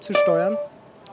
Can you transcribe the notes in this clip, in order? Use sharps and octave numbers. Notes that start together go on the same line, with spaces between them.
D5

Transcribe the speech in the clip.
zu steuern?